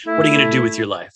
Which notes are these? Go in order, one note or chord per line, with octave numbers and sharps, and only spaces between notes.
A3 E4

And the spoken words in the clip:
What are you going to do with your life?